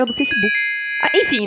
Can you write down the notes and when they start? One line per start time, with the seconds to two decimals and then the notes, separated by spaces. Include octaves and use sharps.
0.07 F#7
0.19 D#7
0.31 G#6
0.43 D7
0.55 C7